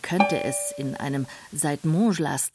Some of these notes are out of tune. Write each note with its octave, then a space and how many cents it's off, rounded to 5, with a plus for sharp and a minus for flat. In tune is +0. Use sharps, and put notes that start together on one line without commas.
D5 -25 G5 +30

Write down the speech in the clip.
könnte es in einem seit Montgelas